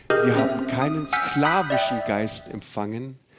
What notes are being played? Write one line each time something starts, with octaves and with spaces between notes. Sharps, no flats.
G4 G#4 A#4 D#5 F6 G6
C4 C#4 C5 E5
D#6
F#5 G#5 E6 F6 G6 B6
B5 D#6 F#6 G6 B6
D5 E5 G5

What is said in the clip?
wir haben keinen sklavischen Geist empfangen,